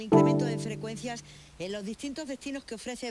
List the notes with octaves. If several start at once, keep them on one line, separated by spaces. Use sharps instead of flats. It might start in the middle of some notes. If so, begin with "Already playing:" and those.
D3 G3 D4 E4 A4